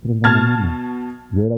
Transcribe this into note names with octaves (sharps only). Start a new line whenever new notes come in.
B2 A5 F6 G#6 A6